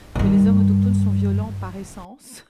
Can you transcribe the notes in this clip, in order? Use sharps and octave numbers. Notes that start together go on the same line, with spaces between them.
G2 D#3